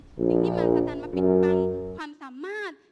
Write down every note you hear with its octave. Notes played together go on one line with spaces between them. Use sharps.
A#1
F#2